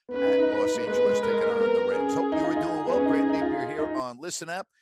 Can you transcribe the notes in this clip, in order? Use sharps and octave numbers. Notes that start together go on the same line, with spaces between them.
B3
C#4 B4
D#4
D#4
D#4 B4
D#4
A#3
G#3 B4
B3
G#3
A#4
G#3
A#3
B3 A#4
C#4 G#4
D#4
F4
D#4
G#4
B3
C#4
D#4
C#4
D#4
F4
D#4